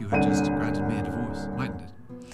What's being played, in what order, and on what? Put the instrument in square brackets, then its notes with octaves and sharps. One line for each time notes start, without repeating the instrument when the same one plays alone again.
[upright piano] D#1 C2 D3 F#5 D#7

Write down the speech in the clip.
you had just granted me a divorce, mightn't it?